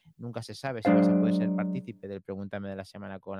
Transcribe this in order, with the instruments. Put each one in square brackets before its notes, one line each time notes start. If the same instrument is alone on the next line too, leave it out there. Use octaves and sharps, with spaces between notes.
[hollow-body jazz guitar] F#3 G#3 D4 C5 F5